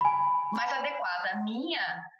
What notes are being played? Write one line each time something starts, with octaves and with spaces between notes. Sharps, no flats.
G#5 B5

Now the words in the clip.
mais adequada minha,